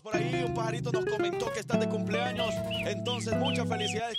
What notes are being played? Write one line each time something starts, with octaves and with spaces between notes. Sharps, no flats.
C3 D#3 F#3 F4
F4
F#4
G#4
F4
G4
C#5
A2 F#3 A3 E5
D5
D#5
E5
G#2 F3 G#3 B3 E5
F#5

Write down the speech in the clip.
Por ahí un pajarito nos comentó que estás de cumpleaños. Entonces, muchas felicidades.